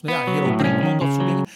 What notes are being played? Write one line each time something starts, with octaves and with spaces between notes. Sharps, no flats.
B3
F#3
A2
C4
C2 C#4
D#3
C#3
F#3